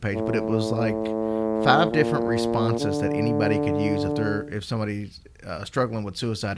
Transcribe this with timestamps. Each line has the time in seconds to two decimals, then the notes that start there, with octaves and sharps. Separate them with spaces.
0.14 A2
1.91 A#2
2.80 D3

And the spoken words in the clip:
page. But it was like five different responses that anybody could use if they're if somebody's uh, struggling with suicide